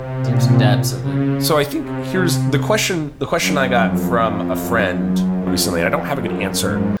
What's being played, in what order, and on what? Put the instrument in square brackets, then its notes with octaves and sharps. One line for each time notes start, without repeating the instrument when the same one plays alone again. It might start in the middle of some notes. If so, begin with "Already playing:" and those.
Already playing: [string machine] C3
A#2
C#3
C3
F#2
F2
F#2
F2
F#2
G#2